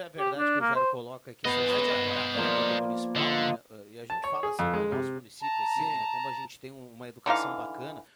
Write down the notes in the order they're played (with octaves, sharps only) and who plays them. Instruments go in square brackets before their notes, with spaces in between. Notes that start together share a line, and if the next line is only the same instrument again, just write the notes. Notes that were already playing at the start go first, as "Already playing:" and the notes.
[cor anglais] G4
D4
A#3
C5
[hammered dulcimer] B3 [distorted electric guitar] C5 D#5
[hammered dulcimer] F3 A#3 D5
[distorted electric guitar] D3 [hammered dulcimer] F4 D#5
[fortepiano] A5
C#5
G#4
F2
G#3
C3
[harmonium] A5 A#5
[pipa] D3 E3 D#4 F5